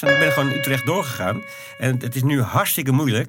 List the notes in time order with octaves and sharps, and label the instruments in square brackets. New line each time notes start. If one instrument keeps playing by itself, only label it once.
[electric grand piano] C#5 G#6